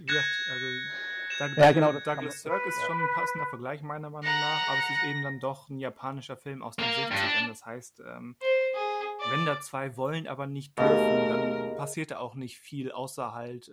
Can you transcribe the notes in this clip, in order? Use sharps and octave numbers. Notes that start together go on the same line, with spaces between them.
F#6 G#6 A#6 C#7 E7
G#6 E7
B4
F#5 A#5 A#6
A#3 F5
G2
D4
C5
G#4
D5
D#2 B2 A3 G#4 A#4 D#5 F5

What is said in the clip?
Wie gesagt, also Doug, ja, genau, Douglas Sirk ist ja. schon ein passender Vergleich meiner Meinung nach, aber es ist eben dann doch ein japanischer Film aus den 60ern. Das heißt, ähm, wenn da zwei wollen, aber nicht dürfen, dann passiert da auch nicht viel, außer halt,